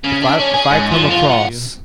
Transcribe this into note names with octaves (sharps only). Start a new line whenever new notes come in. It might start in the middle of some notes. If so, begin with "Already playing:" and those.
C#3
D4
C#4
G#4
G#2
F3
F4
F#5